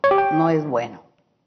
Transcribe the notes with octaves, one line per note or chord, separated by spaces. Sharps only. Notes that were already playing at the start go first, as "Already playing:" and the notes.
C#5
G4
G5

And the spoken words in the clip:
no es bueno.